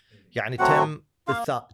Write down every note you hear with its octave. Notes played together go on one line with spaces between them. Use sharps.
F#3 A3 C4 F#4 F#5
A#3 F4 F5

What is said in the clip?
يعني Tim الثا...